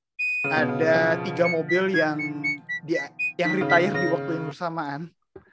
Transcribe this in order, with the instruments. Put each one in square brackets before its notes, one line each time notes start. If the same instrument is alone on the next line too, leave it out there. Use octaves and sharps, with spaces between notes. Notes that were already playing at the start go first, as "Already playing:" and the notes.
[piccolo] D#7
[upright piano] C#3
B2
C#3
C#3
F3
[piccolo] C#7
B6
[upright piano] D#3 [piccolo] G#6
[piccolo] C#7
C#7
B6
B6
D#7
[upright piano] D#3 [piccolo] B6
[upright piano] C#3
[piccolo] B6
[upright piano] C#3
[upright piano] C#3 [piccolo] A#6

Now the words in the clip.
Ada tiga mobil yang di yang retire di waktu yang bersamaan.